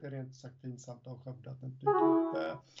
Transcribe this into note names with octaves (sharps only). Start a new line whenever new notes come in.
G#4
F#4
E4